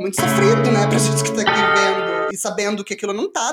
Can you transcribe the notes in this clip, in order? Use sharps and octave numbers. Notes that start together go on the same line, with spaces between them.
C#3 A3 E4
G4 A4 D#5 F5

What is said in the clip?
Muito sofrido, né, pra gente que tá aqui vendo e sabendo que aquilo não tá